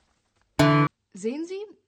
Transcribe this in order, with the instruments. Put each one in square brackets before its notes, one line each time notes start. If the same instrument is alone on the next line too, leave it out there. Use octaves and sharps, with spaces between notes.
[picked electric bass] D3 [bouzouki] E3